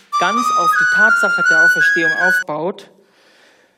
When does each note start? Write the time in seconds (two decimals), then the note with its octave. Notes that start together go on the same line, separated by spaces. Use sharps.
0.13 D6
0.37 D#6
0.72 G#6
0.76 F#6
1.08 F6
1.44 F#6
1.80 G#6
2.17 G#6
2.21 F#6